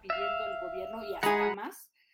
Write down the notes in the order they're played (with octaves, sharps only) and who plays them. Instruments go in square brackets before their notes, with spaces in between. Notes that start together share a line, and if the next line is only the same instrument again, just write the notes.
[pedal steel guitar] E5 F5
[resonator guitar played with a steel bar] G#3 G#4 [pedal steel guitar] F#5 A#5 B5